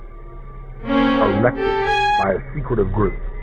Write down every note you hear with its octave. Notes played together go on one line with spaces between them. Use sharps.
A#3 C4 C#4
G4 A4
G#5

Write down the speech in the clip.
Erected by a secretive group,